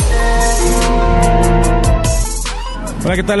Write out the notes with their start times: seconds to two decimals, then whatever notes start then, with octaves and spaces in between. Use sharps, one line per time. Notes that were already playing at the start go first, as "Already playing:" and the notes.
0.11 A#3 A#6
0.59 B2 F3 A#3 F4
1.05 E2 A2 E3
1.86 A#1 E5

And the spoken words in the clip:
Hola, ¿qué tal?